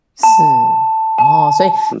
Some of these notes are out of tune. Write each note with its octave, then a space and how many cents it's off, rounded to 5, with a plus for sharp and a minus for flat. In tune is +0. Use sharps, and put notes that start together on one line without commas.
A5 +10
A5 -35